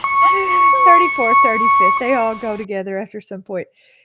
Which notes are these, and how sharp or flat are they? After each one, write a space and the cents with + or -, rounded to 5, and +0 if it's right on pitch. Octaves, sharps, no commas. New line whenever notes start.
C#6 -5